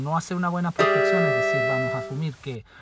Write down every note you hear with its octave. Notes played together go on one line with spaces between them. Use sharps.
G3 G4 G#4 E5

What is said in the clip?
no hacer una buena prospección, es decir, vamos a asumir que